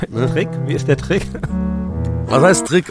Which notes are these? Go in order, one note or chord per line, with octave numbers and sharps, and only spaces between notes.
B2 E3
C3
C2
D2 F#3
E2 A#2
A#3 E4